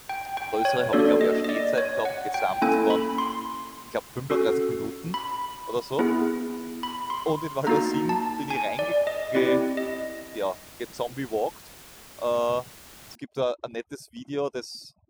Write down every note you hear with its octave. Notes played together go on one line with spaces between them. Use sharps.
G5
G5
C#5
A#3 D4 F#4 A4 D5
D#5
D#5
D5
C#5
F#5
G5
A#3 C#4 E4 A4 G#5
B5
C6
C#4 F#4 A4
B5
B3 E4 G#4
B5
C6
A#3 D#4 F#4 A#5
A5
G#5
D5
D#5
C4 E4 G4 D5
D#5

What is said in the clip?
Größere habe ich, glaube ich, eine Stehzeit gehabt, gesamt von, ich glaube, 35 Minuten oder so. Und in Valoisin bin ich reinge ja, gezombie-walked. Äh, es gibt da ein nettes Video, das,